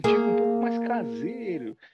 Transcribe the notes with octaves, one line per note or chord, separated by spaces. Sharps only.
A#3 G#4